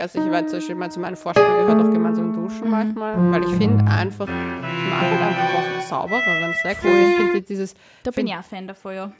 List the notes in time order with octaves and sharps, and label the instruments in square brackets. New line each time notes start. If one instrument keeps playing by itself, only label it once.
[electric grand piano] D#4
[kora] G#4 [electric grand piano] D5
[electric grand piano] A3
[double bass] F3
G#2
[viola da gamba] F2 [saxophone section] C#3 F#3 G3
[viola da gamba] C3 E3 F4 [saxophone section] B4 E5
[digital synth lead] F3 [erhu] G5
[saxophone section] A2 B4 D5 [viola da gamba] F#4
[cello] E5
F4